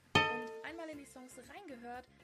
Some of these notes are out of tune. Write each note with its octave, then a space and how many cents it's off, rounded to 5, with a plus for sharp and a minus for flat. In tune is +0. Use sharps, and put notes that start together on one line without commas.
A4 +25 D#5 +0